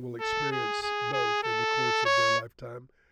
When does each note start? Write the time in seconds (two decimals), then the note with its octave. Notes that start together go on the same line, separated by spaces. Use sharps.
0.20 A4
0.51 G#4
0.82 G#4
1.12 G#4
1.43 A4
2.05 C#5